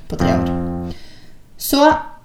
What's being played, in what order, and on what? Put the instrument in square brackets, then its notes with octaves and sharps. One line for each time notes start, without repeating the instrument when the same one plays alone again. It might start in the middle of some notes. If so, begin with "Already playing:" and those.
[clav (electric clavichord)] F2 C4